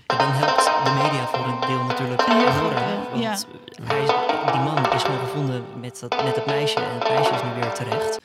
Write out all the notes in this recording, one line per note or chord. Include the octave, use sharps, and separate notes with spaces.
C4
D#4
D#4
C4
C4
D#4
C4
C4
D#4
C4
C4
B3
C4
A3
B3
C4
B3
A3
B3
D#3
E3
F#3
G3
F#3
G3
B3
A3
A3
B3
G3
A3
E3
F#3
G3
G3
A3